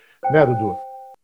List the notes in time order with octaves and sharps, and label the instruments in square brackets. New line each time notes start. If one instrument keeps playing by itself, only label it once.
[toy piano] C5 G5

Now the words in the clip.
né, Dudu?